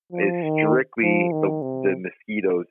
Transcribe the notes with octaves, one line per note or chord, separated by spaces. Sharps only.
F3
D#3
F3
D#3
C3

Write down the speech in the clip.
is strictly the, the mosquitoes